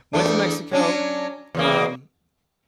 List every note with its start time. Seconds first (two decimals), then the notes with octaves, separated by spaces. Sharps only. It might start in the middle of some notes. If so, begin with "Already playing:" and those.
0.13 E2 A3 D4
0.71 F#3 C#4 D4
1.55 E2 C#3 A#3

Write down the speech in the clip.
Went to Mexico. Um,